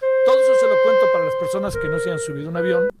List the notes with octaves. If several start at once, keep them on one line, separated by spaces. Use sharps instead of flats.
C5
A#4
B4